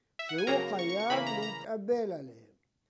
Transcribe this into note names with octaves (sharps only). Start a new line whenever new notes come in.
E5
F#5
G#5
C#3 F#3 A#3 A#5
C#6
C#6
C#6
C#3 E3 A#3 B5
A#5
A#5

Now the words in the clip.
שהוא חייב להתאבל עליהם.